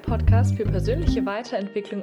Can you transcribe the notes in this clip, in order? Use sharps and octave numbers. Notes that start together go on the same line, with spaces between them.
D#2
G2
G#1
C4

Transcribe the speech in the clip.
Podcast für persönliche Weiterentwicklung